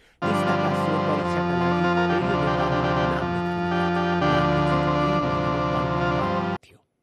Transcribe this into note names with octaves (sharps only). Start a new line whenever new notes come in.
G2 D3 F3 C4 F4
D4
C4 F4
D4
C4
F2 F3
C4
D4
C4 F4
F4 A#4
D4 G4
D2 C3 F3
F4
D4
D4 G4
D4 G4
D4 G4
D4 G4
D4 G4
F2 F3
D4 G4
D4 G4
D2 D3 F3 D4 G4
C4
C4
D4
D2 C3 F3
F4
D4
G2 F3 C4